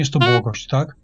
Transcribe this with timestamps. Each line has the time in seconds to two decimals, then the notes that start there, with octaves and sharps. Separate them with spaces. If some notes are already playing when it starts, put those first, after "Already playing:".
0.21 F4
0.26 F#4